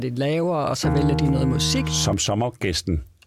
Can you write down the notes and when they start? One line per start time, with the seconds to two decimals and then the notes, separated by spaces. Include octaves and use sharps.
0.83 D#2